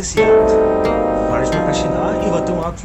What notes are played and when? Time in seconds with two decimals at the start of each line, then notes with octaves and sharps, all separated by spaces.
0.17 B2 G3 A3 C4 D#4
0.85 A#3
1.52 F3